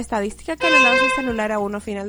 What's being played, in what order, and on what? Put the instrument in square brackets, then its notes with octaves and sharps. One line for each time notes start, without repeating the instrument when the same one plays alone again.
[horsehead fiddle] C5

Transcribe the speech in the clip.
estadística que le lanza el celular a uno final